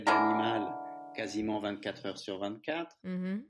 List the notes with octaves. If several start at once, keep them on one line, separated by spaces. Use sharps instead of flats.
D3 E3 G#3 A#4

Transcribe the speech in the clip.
de l'animal quasiment 24 heures sur 24, Mhm.